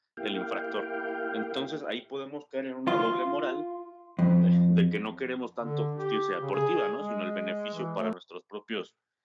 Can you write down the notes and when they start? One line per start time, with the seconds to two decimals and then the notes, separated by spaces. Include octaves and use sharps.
0.17 A#3 E4 G4 F5 G5
2.88 F4
4.19 F2
5.60 D3
5.95 G4
6.42 C#3
6.54 G#4
6.99 G#3
7.74 E3
7.97 A3